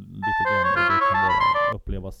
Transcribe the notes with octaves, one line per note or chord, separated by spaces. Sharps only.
A5
C5
C#5
F4
E4
C#5
A5
B5
C6
D5